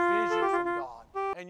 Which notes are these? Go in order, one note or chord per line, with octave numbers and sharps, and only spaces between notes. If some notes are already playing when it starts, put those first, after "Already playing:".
Already playing: F4
A4
G4
F4
F4
G4